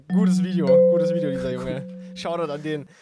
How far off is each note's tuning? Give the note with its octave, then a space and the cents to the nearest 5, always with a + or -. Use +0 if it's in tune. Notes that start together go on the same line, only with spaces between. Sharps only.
F#3 -10
C5 -30